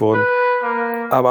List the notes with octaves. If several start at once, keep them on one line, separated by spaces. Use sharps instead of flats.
B4
A#3